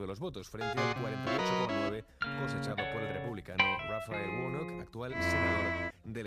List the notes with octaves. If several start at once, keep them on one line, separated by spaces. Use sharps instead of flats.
G#4 F5
A#2 F#4 G#4 D5 C6 D#6
C3
C4 E4 F4 C#5
F#3 A#4 B4 D#5
C#4 E4
C#3 A#3 F6
C#3 A4 C#5 D5 F#5
C5 G5 B5
E5
F3 G#4
F2 E4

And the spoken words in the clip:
de los votos, frente al 48,9% cosechado por el republicano Raphael Warnock, actual senador del